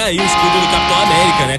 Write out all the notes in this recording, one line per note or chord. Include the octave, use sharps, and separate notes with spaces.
F4 G#4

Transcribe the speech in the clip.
aí o escudo do Capitão América, né,